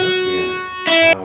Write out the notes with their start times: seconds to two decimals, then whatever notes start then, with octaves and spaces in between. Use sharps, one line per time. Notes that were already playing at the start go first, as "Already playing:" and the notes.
Already playing: F#4
0.87 E4